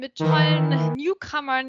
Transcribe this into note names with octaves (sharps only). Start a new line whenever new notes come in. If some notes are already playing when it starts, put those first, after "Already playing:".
D#3 E3